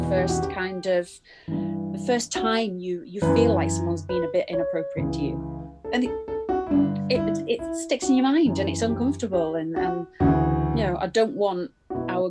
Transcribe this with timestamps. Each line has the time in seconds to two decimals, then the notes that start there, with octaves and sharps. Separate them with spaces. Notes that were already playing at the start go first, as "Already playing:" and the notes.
Already playing: E2 B2
0.17 G4
0.29 F#4
0.43 G4
1.48 G2 E3
2.35 F#4
3.22 F#2 E3 B4
4.09 B4
4.53 C#5
4.97 C#2 C#3 E3
5.84 A4
6.06 A4
6.28 A4
6.49 F#4
6.67 E4
6.71 G2 D3 D4
7.15 E4
7.59 E4
8.02 F#4
8.46 F#2 E3
8.89 G4
9.33 G4
9.76 F#4
10.20 D2 C#3 E3 F#4
11.90 F#4
11.95 B2 E4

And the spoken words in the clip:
first kind of the first time you you feel like someone's been a bit inappropriate to you and it it, it sticks in your mind and it's uncomfortable and and you know i don't want our